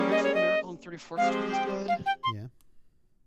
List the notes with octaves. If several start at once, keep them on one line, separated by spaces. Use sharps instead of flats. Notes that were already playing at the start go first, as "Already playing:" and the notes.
Already playing: G3 A#3 C#4 G#4
D#5
C#5
D#5
F3 G#3 C4 G4 C5 F5
G5
F5
G5
C6